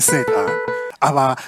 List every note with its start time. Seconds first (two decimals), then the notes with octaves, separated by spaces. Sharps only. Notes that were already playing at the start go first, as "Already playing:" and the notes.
0.08 B4
0.28 A4
0.47 B4
0.68 B4